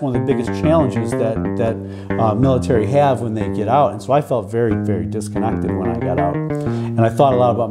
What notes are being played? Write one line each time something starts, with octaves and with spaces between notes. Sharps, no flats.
C3
A#2
G2
F2
G2
A#2
C3
F2
G2
G2
F2
G2
G2
G#2
G2
F2
G2
A#2
C3
D3
D#3
D3
A#2
G2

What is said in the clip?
one of the biggest challenges that that uh, military have when they get out. And so I felt very very disconnected when I got out. And I thought a lot about